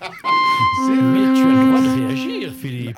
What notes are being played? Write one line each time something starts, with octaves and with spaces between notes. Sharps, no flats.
C6
C4